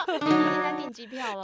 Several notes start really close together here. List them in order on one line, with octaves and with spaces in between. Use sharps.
D4 D#4 F#3